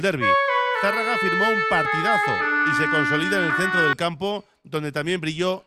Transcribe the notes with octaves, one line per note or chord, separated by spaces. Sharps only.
C#5
B4
A4
G#4
G#4
A4
D4
F#4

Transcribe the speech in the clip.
derby. Zárraga firmó un partidazo y se consolida en el centro del campo, donde también brilló